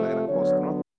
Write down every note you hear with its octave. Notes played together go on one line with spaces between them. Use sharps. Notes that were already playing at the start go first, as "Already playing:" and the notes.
Already playing: C3 F3 A3
D3 F#3 B3 C#5